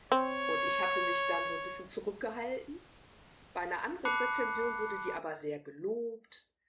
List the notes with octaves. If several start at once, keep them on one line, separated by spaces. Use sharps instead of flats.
C4 C#5
A5 B5 D6 F#6 C7 C#7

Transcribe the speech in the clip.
Und ich hatte mich dann so ein bisschen zurückgehalten. Bei einer anderen Rezension wurde die aber sehr gelobt.